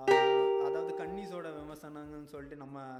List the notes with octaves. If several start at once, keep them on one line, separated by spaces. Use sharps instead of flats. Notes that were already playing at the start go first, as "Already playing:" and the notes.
G4 A#4